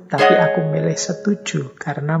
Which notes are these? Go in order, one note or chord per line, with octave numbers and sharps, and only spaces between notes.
G#3 G#4 C#5 D#5 F#5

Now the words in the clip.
tapi aku milih setuju karena